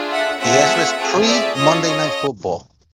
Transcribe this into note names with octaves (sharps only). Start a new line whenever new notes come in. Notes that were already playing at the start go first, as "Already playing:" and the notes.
Already playing: A3 D4 F4 G#4
E5 F#5
A3 C4 F4 G#4 E5 F#5
A3 C4 F4 G#4
D5 E5
C#4 F4 A4 C#5 D#5
C#5 D#5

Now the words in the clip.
Y eso es pre Monday Night Football.